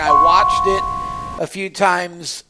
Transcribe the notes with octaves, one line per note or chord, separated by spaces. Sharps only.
F5 F#5 C6 C#6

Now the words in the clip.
I watched it a few times.